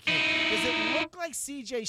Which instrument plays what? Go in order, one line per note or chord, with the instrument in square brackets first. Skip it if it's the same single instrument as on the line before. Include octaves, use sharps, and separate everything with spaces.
[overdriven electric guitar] D#4 E4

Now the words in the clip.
camp? Does it look like CJ